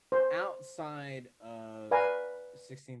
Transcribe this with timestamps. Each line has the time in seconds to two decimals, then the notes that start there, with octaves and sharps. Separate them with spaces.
0.12 C5
1.91 B4 D5 F5 G#5 A#5